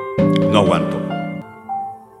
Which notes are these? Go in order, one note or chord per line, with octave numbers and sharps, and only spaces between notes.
E3 G3 B3 D4 C#5
C#5
D5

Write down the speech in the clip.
No aguanto.